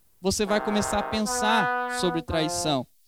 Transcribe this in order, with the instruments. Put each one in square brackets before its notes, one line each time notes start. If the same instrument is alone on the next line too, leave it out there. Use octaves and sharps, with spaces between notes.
[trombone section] G#2 C3 D#3
B3
F3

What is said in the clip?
você vai começar a pensar sobre traição.